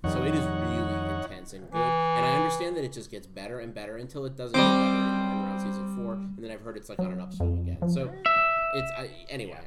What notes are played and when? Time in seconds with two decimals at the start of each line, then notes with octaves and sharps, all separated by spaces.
0.04 F2 D#3 G3 D#4 C#5 F#5
1.72 E3
4.54 G3 C4 D#5 D6
6.99 F#3
7.40 F2
7.82 F3
8.26 E5